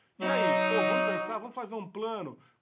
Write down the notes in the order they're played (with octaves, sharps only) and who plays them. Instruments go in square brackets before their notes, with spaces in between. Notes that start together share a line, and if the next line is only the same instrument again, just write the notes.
[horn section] F#3 D#4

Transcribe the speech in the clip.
E aí, pô, vamos pensar, vamos fazer um plano.